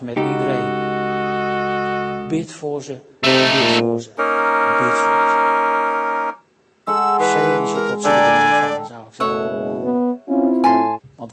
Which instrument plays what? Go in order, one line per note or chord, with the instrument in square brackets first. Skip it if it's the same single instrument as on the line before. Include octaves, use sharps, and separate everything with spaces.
[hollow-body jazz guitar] C#2 D#4 G4 [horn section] F#4 A4 D#5
[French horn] C3 [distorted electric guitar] A3 D#4
[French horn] A#2
[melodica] A#3 C#4 D#4 A#4
[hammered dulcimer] G#3 A4 F#5 [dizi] E6
[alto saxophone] E3 [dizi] B4
[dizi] A#4
[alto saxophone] D3 [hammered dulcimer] A4 G5 A#5 [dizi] D5 [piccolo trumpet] G#5
[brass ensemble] F#1 B2 [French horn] A3 [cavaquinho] C#5 E5 F#5
[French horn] G#3
B3
[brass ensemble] C4 E4 F4 [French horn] C#4
[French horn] A2 [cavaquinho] G#5 A5 C6